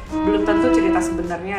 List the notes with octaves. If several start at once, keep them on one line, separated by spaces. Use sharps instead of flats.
D#4
E4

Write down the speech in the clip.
belum tentu cerita sebenarnya